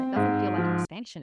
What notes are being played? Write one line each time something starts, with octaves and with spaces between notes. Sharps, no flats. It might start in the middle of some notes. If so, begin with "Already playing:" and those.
Already playing: C4
G#2
F3